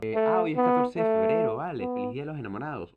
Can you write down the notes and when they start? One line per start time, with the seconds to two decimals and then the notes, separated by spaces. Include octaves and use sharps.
0.14 A3
0.56 B3
0.97 A3
1.80 B3